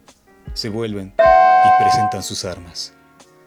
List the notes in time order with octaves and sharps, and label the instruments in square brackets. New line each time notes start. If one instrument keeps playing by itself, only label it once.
[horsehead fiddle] C5 F#5 [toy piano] E5